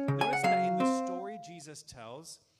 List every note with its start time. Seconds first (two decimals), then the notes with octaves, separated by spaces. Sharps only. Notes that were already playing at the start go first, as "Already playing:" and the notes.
Already playing: C#4
0.08 C#3
0.21 G#5
0.33 F#5
0.44 F#3 F5
0.80 C4